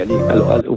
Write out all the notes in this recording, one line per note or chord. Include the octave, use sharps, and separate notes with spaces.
F#2 C#3 F3 C5
D5
D#5
C#5